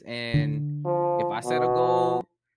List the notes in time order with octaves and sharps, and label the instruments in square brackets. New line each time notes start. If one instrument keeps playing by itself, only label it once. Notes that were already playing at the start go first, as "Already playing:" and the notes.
[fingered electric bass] D3
[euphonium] F3
B2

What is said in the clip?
And if I set a goal,